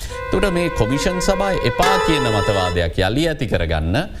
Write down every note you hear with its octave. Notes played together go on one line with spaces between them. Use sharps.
B4 C5
G#4 A4 B5 E6 A6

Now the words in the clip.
තුට මේ කොමිෂන් සබයි එපා කියන මතවාදයක් යලි ඇති කරගන්න